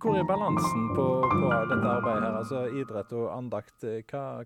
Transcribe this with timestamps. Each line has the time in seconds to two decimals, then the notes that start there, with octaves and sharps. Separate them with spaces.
0.06 F2 D#3 A3 A5
0.20 A#5
0.34 A#5
0.48 F2 D#3 A3 C6
0.57 D6
0.64 C6
0.89 G2 D3 F3
1.23 C6
1.31 G2 D3 F3 D6
1.51 F6
1.72 A2 G3 A#3 F6
1.83 D#6
1.93 D6
2.03 C6
2.13 A2 G3 A#3 D#6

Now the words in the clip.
Hvor er balansen på, på, dette arbeidet her, altså idrett og andakt? Hva,